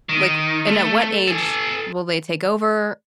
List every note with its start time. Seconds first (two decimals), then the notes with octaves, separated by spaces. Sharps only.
0.09 D#3
0.67 A3
1.27 A4 G#5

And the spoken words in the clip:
Like, and at what age will they take over